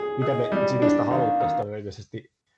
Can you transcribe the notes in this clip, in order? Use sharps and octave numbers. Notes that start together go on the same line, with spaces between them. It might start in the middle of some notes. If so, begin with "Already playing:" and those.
Already playing: G#4
G#4 D#5
G3 D5 D#5
D4 D#5
D#3 F5
D#3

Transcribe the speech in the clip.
mitä me Ginistä haluttaisiin todennäköisesti,